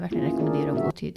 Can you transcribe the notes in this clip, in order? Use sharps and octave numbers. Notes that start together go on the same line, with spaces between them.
A#3 B3 C#4 E4 F4 G#4
C#4 E4
A3 D4 G#4 A#4 D5
A#2 D3 B3 F#4 G#4 E5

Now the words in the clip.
verkligen rekommendera att gå till